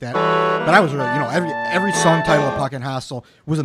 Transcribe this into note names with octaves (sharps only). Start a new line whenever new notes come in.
E3 G3 F#4 A4 B4 C#5
A#3 B4
D5 A5 F#6
A#2 A5
E2 A3 F#4
E2 F3 G#3 D5 G5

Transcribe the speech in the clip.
that. But I was really, you know, every every song title of and Hostel was a